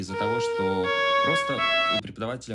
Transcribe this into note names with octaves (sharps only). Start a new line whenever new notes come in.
A#4
C#5
E5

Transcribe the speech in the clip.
из-за того, что Просто у преподавателя